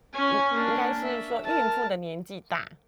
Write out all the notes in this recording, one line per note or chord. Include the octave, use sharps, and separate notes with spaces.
C#4 G#5
A#3 D4
E5
A#4 A5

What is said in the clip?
嗯应该是说孕妇的年纪大。